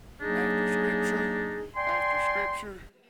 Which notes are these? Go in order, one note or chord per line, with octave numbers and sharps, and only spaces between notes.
F#3 A#3 D4 D#4 G#4
D5 G5 G#5 C6